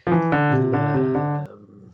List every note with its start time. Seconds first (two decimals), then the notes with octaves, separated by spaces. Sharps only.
0.07 F3
0.12 E3
0.32 D3
0.52 C3
0.73 D3
0.94 C3
1.15 D3